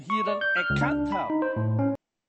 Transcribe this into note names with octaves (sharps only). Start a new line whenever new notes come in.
C#6
D5
G6
F6
C#2
D4
B5
D#4
C5
A2
C#4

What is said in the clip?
hier dann erkannt habe,